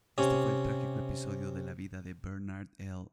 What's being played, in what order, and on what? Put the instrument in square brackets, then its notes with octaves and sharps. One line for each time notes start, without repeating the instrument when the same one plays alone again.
[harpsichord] C3 C#4